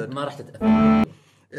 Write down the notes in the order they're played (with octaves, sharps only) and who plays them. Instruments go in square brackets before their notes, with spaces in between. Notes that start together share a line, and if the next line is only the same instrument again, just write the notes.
[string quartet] E2 D3 G3 D4 [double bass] A3